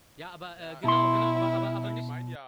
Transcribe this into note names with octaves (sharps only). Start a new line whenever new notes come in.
B2 E4 C6